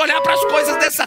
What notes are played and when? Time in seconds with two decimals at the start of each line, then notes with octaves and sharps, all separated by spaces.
0.12 C#5 B5
0.42 G#4 A#4
0.54 D5
0.67 E4 E5 A#5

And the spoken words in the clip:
olhar para as coisas dessa